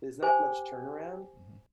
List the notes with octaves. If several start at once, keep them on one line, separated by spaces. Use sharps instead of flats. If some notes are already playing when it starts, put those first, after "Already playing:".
G4 C5 G#5